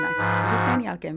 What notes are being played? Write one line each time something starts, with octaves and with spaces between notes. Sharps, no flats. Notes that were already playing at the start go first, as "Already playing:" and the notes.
Already playing: B4
G#2 F3
F#4